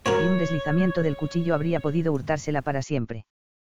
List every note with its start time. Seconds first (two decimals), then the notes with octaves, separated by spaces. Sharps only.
0.06 C4 F#4 A#4 C#5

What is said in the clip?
y un deslizamiento del cuchillo habría podido hurtársela para siempre.